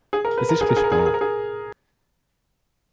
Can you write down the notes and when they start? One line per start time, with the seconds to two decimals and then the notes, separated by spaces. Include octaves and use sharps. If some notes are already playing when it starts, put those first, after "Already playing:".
0.13 G#4
0.25 A#4
0.38 B4
0.49 A#4
0.61 G#4
0.69 A#4
0.77 G#4
0.84 A#4
0.92 G#4
0.99 A#4
1.06 G#4
1.14 A#4
1.21 G#4